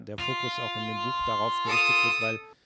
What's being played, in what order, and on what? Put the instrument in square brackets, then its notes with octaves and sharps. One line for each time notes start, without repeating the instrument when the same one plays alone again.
[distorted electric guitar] F4
[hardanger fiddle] A4 D#6